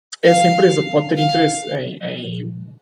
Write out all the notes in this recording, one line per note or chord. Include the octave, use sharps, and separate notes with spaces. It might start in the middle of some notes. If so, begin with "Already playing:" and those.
F5
F5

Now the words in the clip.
essa empresa pode ter interesse em, em